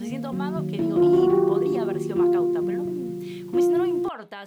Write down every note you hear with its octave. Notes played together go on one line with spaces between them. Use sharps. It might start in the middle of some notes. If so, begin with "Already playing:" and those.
Already playing: A#3
D#3
F#3
D#3
A#3 E4
F4
D#3
F#4
F#3
G4
D#3
A#3
D#3
D#3 F4
C3
F#3
C3
D#3
C3
F#3 F4
C3 E4